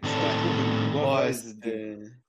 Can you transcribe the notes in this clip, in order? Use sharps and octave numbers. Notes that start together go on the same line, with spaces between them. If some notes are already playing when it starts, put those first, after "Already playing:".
A2 D#3 C4 A4 D5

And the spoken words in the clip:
Ce que je trouve une Ouais, mauvaise idée.